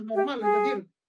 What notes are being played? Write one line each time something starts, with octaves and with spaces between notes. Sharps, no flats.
G4
G#4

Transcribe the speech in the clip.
normal. Es decir,